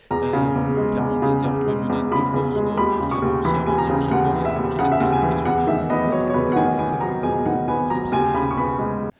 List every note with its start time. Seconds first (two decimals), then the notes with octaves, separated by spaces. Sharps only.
0.11 E2 A#5
0.33 C#3
0.55 E2
0.77 G#3
1.00 E2
1.22 C#3
1.44 E2
1.66 G#3
1.90 E2
2.11 C#3 B5
2.34 E2
2.55 G#3
2.77 D#2 B5
3.00 C#3
3.11 C#6
3.22 D#2
3.45 E3 B5
3.66 D#2 G#5
3.78 A#5
3.90 C#3
4.11 D#2 F#5
4.33 E3
4.45 E5
4.56 D#2
4.79 C#3 F#5
4.92 E5
5.00 D#2 F#5
5.12 G#5
5.22 E3
5.45 E2 F#5
5.67 D#3 E5
5.90 B3 D#5
6.12 F#3 C#5
6.30 C#5
6.34 E2 B4
6.52 F#5
6.56 D#3 G#5
6.79 B3 G#5
7.01 F#3 A#5
7.23 E2 G#5
7.46 D#3 F#5
7.68 B3 G#5
7.90 F#3 A#5
8.12 D#2 G#5
8.34 C#3 B5
8.51 C#6
8.57 B3 B5
8.79 G#3